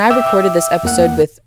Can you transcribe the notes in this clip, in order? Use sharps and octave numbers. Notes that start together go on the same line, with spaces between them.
E5 G5 D6 E6
E2 A#3 F#5